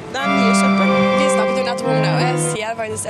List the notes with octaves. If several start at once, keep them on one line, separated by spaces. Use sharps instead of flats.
G3 E5 F5 D6
G4 C5
D#3 C4
B3 F4